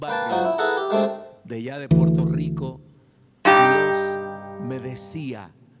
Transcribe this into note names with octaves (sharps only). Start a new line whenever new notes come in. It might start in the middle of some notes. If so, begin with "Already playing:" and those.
A#3 B4 G5 A5
F3 F#3 D#4 F#4
E4
E4 G#4 A4 B4 F#5 A#5
G4
D#3 G#3 A3 C4 D4
D2 E3
G2 D#4 G4